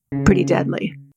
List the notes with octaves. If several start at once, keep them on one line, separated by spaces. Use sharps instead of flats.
C#3